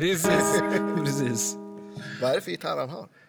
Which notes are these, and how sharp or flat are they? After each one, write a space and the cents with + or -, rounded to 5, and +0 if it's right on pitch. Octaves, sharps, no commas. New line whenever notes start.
G#3 -40 D#4 +45